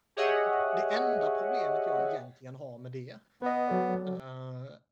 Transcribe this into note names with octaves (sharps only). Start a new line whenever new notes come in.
G4 G#4 C#5 D#5 E5 F#5
B3 B4 D#5
F#3 A4 D5